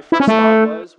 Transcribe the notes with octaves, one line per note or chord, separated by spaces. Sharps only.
E4
C#4
A3